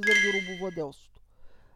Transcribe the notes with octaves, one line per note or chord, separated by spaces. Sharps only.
G#6 B6 C7 G7